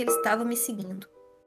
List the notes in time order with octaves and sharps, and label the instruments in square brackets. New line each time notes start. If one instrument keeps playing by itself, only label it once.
[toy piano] A#4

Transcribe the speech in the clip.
ele estava me seguindo.